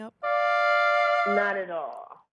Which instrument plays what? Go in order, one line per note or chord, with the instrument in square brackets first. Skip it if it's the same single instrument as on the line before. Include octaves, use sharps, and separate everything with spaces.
[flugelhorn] D5 [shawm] F5